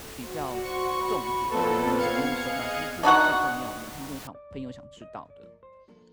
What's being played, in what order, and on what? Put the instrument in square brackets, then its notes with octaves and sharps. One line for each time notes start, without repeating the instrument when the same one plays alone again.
[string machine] F#4
[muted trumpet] C5 [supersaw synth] C#6
[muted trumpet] B5
[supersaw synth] F2 A#2 A4 [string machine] B3 C4 [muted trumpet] B4
[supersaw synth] F5 G#6 C#7
[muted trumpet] G#4 [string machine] D#5 D#6 F#6
[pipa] D4 D#4 F#4 F#5